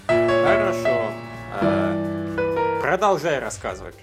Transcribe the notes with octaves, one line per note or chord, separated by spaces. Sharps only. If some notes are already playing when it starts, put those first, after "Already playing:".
A#2 E5
C#5
E5
E5
G2 E3 D5
B4
A#4